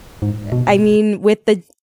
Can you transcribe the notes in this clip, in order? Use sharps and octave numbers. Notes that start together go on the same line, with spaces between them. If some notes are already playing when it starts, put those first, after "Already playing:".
G#2
B2